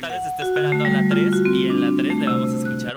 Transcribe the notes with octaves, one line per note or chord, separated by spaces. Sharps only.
F#5
F#4
D3
A3
G3
F4
F#4
C4
D4
A3
C3
F#6